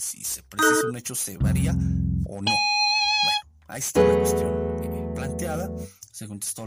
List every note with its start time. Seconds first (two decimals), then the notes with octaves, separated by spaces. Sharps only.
0.59 D#4 A4 D#6 F#6 G6
1.40 C2 F2
2.47 G#5
3.95 E2 F#3 A3 G#4 B4